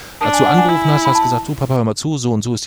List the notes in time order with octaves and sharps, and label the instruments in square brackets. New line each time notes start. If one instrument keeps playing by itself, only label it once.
[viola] D4 [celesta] A5
[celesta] G#5
F#5
G#5
[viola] E4
[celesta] B5
A5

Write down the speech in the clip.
als du angerufen hast, hast gesagt, du Papa, hör mal zu, so und so ist